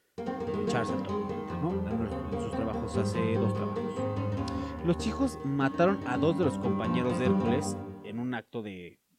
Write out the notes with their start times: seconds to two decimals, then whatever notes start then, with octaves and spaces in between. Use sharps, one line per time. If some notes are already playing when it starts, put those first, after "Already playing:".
0.18 A#3
0.26 D#3 C4
0.40 A#3
0.47 D#3
0.54 G#3
0.67 D#3 A#3
0.88 G2 C4
1.09 D#3 G#3
1.29 D#3 A#3
1.49 F2 F3
1.69 F2 G3
1.90 D#2 A#3
2.11 C#3 C4
2.31 C#3 A#3
2.52 D#2 C4
2.73 D#3 A#3
2.94 G#2 G3
3.13 G#2 F3
3.34 D#3 G3
3.55 D#3 G#3
3.76 D#3 A#3
3.96 G#2 C4
4.16 G#2 C#4
4.32 D#4
4.37 D#2 C#4
4.58 D#2
4.79 D#2
4.99 D#3
5.19 D#3
5.40 D#3
5.60 D#3 C#4
5.74 D#4
5.81 G2
5.88 C#4
6.01 D#3 D#4
6.14 C#4
6.22 G2
6.42 G2 C4
6.63 D#3 G3
6.84 G2 F3
7.04 D#3
7.09 F3
7.25 G2 G3
7.40 C4
7.45 D#3 A#3